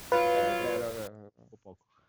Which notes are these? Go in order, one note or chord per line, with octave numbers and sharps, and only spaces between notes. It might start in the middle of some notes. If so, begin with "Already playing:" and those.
F#3 F4 B4